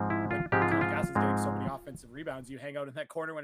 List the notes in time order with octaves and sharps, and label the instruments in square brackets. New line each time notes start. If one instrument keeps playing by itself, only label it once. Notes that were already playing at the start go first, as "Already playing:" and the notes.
Already playing: [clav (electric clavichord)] G#2 F3 G#3 C4
E4
F4
G#2 F3 G#3 C4 G4
F4
E4
F4
G#2 F3 G#3 C4